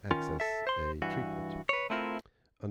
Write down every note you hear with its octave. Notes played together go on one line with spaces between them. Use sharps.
D#3 C#4 F4
A4 E5
C5 C6
G2 E3 F#4
B4 C#5
A3 C4 E4 F4 A#4